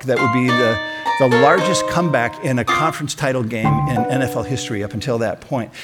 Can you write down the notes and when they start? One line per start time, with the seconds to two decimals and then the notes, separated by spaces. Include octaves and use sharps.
0.16 F5 C6
0.48 D#4 D5
1.06 D5 A#5
1.31 A4 A#4 C#5 F5
1.58 D#4 C5
2.67 F4 D6 D#6
3.63 C#2 D3 G5 C6
3.96 D4 B4 F#5